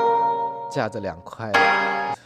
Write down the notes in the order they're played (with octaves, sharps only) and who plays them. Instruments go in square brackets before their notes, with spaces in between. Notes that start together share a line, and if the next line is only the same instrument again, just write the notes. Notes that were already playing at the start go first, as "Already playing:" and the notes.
Already playing: [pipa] C#3 G3 A#3 A#4
C#3 G3 A#3 G#4